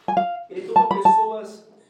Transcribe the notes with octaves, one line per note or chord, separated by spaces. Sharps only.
G#5
F5
A5
B5
A5